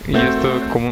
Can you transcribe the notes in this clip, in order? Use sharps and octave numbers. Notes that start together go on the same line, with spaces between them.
A3 C4 F#4 C5